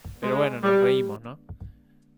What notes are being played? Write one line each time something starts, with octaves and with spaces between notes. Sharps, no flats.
G#3
G3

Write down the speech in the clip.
Pero bueno, nos reímos, ¿no?